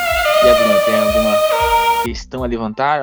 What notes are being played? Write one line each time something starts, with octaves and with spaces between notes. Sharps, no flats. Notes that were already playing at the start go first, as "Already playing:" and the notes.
Already playing: F5
D#5
D5
D#5
A#4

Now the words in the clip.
E a Bruna, tem alguma questão a levantar?